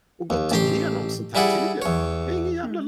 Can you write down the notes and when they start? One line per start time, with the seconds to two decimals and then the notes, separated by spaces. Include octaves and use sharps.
0.30 D#2
0.52 A1 G4 C6
1.35 G3 E4 G#4 D5 F#5
1.82 E2 C#5